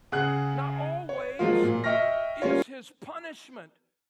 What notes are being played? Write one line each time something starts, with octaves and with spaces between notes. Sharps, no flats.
C#3 G#4 F#5 F#6
C#5
F3 F#3 G#3 A#3 F4
A#2
D#5 E5 G5 C#6 F6 A#6
G3 A#3 C#4 F4 C#5